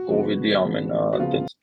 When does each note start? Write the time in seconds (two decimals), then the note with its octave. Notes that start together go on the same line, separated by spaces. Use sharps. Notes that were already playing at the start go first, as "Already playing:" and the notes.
Already playing: F#4
0.08 D3 F3 G#3 B3
0.64 D3 F3 G#3 B3
1.13 F#4
1.19 C#3 F3 B3 F4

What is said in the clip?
COVID-ի ամենա այտենց